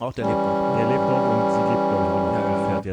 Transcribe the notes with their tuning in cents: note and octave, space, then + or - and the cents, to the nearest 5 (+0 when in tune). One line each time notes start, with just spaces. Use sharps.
E3 +0 G3 +5 C#4 +0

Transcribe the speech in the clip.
auch der lebt noch. Der lebt noch und sie lebt, glaube ich, auch noch. Ja, ja, die fährt ja.